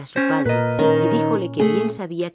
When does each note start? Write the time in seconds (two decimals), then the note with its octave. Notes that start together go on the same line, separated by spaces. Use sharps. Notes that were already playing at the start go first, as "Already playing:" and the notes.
0.16 C#4 C5
0.46 A#2 A#4 B4 D#5
0.79 D#3 C#4 D#4
1.59 A3 G#4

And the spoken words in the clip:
a su padre y díjole que bien sabía